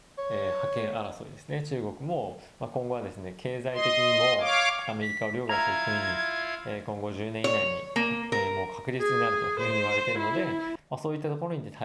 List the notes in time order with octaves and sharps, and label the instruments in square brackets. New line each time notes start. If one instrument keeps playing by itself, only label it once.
[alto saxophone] C#5
[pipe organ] D#5 C6
C#5 F5 D6
[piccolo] B6
[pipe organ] E4 F4 F5 [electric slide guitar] A#5 [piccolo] G#6
[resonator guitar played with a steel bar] C#5
A#3
A#4
[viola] G#4
C5
E4